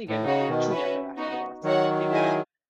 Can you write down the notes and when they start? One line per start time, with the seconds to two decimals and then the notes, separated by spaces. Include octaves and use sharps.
0.09 A2
0.25 C#3 D#4 F#4 C#5
0.48 B2 D#3
0.71 C#4 F#4 B4 E5
1.17 B3 D#4 F#4
1.63 D#3 F#3 F#4 C#5 F#5
2.10 E4 G#4 D#5 G#5